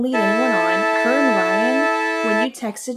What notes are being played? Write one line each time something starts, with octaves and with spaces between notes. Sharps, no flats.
E4 A4 E5 A5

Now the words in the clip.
lead anyone on. Her and Ryan, when you texted